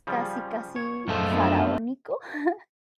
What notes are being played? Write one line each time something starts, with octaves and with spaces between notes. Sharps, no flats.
C#3 F3 G3
C#5
C#2 F#2 A#2 F3 A3 A4
F2 F3 B3 D4 A#4